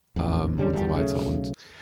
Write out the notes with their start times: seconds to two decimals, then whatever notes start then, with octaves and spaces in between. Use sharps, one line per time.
0.16 A1 F2
0.58 F#2 D3 G3 C#4
0.73 G1 G3
0.94 B1 C#3 A3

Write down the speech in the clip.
ähm, und so weiter. Und